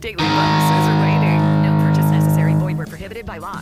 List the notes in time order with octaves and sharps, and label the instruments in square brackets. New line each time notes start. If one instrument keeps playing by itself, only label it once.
[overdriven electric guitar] G#2 D#3